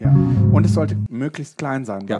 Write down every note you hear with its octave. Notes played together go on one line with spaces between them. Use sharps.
C#3
F#3
B2
G#2